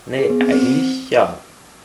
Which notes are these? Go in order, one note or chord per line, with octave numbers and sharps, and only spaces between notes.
G#4
B3
C4
C4